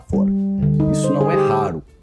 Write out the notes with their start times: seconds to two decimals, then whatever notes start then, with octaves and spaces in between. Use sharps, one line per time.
0.13 G3
0.62 D3
0.80 D#4
1.04 C5
1.21 G#4
1.34 G4